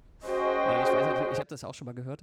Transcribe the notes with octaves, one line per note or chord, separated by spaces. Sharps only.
C#4 F#4 G#4 C5 D#5 G5